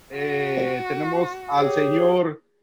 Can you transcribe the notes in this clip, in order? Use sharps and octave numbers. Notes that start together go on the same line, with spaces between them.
F#4
G4 G#4 C#5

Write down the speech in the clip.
tenemos al señor